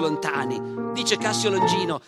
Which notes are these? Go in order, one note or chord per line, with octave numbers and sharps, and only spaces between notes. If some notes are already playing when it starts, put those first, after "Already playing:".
Already playing: G3 A#4 A#5
A#2
A#3
A#2
A#5
F3 A4 A5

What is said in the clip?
lontani. Dice Cassio Longino,